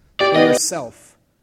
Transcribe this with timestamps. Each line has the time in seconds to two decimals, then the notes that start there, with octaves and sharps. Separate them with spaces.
0.20 G4 D5
0.36 B3 D#5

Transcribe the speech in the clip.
or yourself